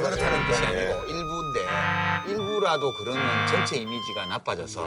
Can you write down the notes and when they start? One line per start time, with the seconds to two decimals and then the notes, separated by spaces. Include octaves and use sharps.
0.17 C3 D#3 G3 C4 G5
0.91 D#6
1.65 G2 D3 F3
2.39 D6
3.13 G#2 D#3 A#3
3.86 C6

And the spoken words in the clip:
그렇다는 뜻이. 아니고 일부인데 일부라도 그러면 전체 이미지가 나빠져서